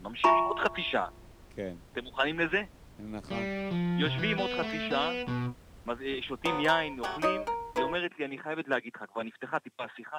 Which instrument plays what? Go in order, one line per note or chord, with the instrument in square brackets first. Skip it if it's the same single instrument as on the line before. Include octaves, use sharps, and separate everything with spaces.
[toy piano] F4 E5 G#5 A#5 B5 C#6
[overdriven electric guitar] G3
F3
C3
E3
B3
A3
B3
B2
[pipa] F3 F#3 B3
C5 A#5
F#3 A3 F#4 G4
D#4 C#5 D#5
A#4
E4 A#4 B4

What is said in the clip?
ממשיכים עוד חצי שעה. כן, אתם מוכנים לזה? נכון. יושבים עוד חצי שעה, אה, שותים יין, אוכלים, היא אומרת לי, אני חייבת להגיד לך, כבר נפתחה טיפה השיחה,